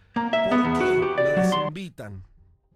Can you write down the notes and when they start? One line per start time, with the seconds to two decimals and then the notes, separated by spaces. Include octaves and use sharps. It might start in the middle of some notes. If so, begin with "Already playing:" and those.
0.16 A#3
0.33 E5
0.51 B3
0.65 E2
0.80 F#4
1.02 G4
1.18 D5
1.36 F#3
1.52 C6